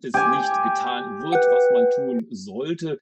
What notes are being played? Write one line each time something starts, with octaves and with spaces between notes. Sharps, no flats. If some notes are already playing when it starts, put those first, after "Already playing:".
G4 G#5
B4 F#5